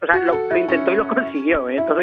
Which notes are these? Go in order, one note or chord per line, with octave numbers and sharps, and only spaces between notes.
F#4
A4
E4
C#4
E4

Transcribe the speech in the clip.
O sea, lo, lo intentó y lo consiguió, ¿eh? entonces